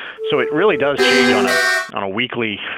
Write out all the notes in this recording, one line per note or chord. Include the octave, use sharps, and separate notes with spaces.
A4
B3 C4 G4 G#4 B4
F#4 G4 E5 C#6 D6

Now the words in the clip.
So it really does change on a on a weekly